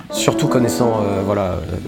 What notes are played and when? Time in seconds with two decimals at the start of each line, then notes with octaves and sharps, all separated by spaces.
0.10 D4
0.15 C#3 C#4 E4
0.31 F#3 C#4 E4
0.47 F#3 B3 D4
0.64 C#3 B3 D4
0.80 C#3 A3
0.96 F#3
1.13 F#3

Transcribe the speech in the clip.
Surtout connaissant, euh, voilà, euh,